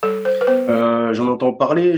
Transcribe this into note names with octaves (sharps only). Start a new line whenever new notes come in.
G3 A4
C5
B4
B3 C5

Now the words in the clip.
Euh, J'en entends parler.